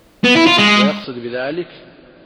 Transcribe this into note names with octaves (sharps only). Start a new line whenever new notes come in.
B3
E4
F4
G#3